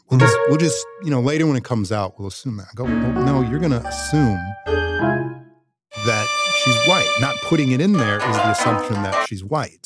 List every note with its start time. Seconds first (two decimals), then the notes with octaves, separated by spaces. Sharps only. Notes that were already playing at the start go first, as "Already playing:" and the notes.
0.20 A#4 C#5
2.84 C#2 A#2 C#4 D#4
3.16 F#4
3.85 D5 G5
4.66 E2 D4 G#4 G6
4.99 C3 G#3 E4 F4 G#5
5.95 D5 D6
7.94 G#4 D5
8.19 B2 D3 B3 D4
8.35 F4 G#4 E5 F5
8.58 B3 C4 D#4
8.95 F3
9.12 A3 C4 D5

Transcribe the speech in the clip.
We'll Mhm. just, we'll just, you know, later when it comes out, we'll assume that. I go, well, no, you're going to assume that she's white. Not putting it in there is the assumption that she's white.